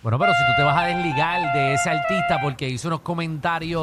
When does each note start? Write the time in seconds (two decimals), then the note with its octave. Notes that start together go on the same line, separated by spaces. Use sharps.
0.21 F5
0.77 A5
0.82 G5
1.12 A5
1.28 A5
1.44 F5
1.68 E5
1.74 F5
1.89 F5
2.05 E5
2.19 F5
2.34 G5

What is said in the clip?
Bueno, pero si tú te vas a desligar de ese artista porque hizo unos comentarios...